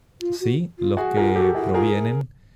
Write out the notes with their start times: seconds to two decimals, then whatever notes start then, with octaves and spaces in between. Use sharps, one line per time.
0.20 F4
0.40 F#4
0.78 F4
0.97 F#4 G#4
1.16 F4 G#4 A#4
1.36 F#4 G4 A4
1.55 E4 F#4 G#4
1.74 F4 G#4 A#4
1.93 E4